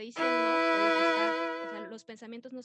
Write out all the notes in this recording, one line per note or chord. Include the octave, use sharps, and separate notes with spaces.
E4 B4